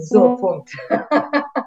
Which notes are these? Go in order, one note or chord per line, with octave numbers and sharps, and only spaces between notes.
B3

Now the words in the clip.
So, Punkt.